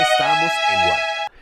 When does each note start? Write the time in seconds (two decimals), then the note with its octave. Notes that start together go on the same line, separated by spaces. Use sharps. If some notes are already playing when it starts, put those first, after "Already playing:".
Already playing: D#5 F#5
0.26 E5 G#5